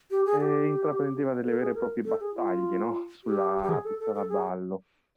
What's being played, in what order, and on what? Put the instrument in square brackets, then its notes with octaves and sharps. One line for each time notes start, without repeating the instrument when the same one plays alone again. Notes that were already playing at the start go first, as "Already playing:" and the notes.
[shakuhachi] G4
G#4
G4
A4
G#4
A#4
A4
G#4
F4
G4
G4
G#4
A4
A4
A4
G#4